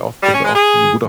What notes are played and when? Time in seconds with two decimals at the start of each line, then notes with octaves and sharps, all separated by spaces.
0.23 G3
0.33 C#4
0.44 G#3
0.54 G#4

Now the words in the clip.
auch, könnte auch ein guter